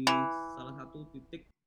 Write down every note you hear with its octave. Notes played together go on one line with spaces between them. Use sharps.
E3